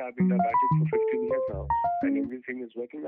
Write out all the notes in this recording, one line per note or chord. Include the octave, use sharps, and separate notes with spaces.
F#3
F5
B5
D#3
A4
C5
C#2
A#5
F5
C#4